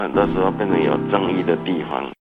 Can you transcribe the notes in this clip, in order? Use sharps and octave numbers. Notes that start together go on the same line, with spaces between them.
C3 E3 G3 A#3
C3 E3 A#3 D4
E3 G3 A#3 E4 G4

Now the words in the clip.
很多时候变成有争议的地方。